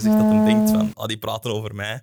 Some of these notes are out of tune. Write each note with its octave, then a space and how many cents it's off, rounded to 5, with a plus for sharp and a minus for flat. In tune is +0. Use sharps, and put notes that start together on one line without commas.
A3 -40